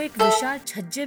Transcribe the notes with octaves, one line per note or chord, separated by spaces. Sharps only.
A4 E5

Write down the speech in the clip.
एक विशाल छज्जे